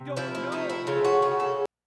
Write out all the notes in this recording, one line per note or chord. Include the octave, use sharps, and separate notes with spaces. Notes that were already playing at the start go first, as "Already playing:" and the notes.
Already playing: C3
F3 E4
E4
A3 D#4
E4
C#3 F4
F#4
C#3 G#4
A4